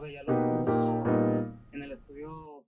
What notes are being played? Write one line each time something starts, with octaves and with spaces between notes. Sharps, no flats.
B2 A#3 D#4 G4 B4
A#2 A#3 D#4 G4
A#2 G3 B3 D#4